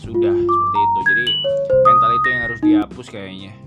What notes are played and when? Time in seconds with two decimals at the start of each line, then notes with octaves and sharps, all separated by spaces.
0.14 F4
0.49 D6
0.75 A#5
1.06 G#6
1.27 F#7
1.44 C#5
1.70 C5
1.85 D#6
2.24 A#6
2.63 D#4